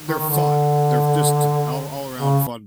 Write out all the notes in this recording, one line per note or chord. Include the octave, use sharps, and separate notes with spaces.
D#3
D#3
D3
C#3